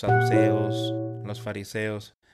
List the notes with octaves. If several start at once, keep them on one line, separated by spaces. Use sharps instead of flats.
A#2 G4 F#5
E4 C#5